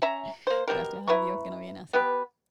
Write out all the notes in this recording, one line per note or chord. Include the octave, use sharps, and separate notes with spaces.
C#4 E5 A#5
A#3 C5
B2 F3 G4 A#4
E4 B4 A#5 C#6
B3 G4 B4